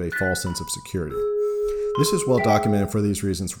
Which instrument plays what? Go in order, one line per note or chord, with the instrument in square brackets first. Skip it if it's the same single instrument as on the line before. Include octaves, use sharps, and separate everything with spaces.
[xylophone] F#6 A6 B6
B5
[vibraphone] G#4 E6
[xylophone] C6
E5 G5 B6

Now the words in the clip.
a false sense of security. This is well documented for these reasons.